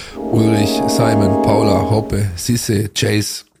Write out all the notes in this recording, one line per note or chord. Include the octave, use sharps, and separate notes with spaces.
A3 A#3 C#4 D#4 G4 G#4